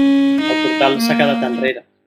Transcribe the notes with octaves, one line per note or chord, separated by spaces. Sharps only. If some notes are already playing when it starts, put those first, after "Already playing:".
Already playing: C#4
D#4
A#3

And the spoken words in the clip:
el portal s'ha quedat enrere.